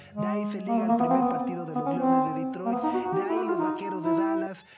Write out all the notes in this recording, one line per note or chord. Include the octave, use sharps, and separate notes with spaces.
G#3
A#3
A3
A#3
B3
C4
B3
B3
C#4
C4
A#3
B3
D#4
F#4
F#4
G4
E4
F#4
F4
D#4
E4